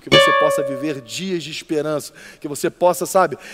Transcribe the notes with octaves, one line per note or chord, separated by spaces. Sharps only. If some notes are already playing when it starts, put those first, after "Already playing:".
C#5 D5 C#6